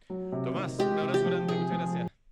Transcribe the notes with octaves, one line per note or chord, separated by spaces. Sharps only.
F#3
C3
D#3
G#3 G4
C3
G4
F3
C3 G#4
F3